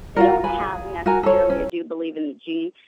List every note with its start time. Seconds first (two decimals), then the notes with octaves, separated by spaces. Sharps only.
0.17 F4 F#4 A#4
0.44 B4 G#5 B5
0.61 G#4
1.06 F#4 A#4 G#5 A#5
1.23 A4 C5 C#5
1.50 C#4